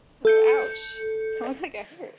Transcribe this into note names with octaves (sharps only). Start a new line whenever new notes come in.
A4 G6 C#7